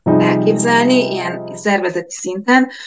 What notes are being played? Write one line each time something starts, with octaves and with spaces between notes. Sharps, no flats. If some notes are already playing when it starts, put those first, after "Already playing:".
C3 F3 G3 D#4 G#4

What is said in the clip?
elképzelni, ilyen szervezeti szinten,